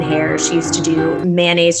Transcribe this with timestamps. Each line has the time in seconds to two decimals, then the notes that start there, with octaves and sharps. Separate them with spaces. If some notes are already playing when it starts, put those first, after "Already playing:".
Already playing: C2 C3 D#3 F#4
0.10 G4
0.28 C2 C3 D#3 E4
0.62 G1 G2 E3
0.97 G2 E3 G4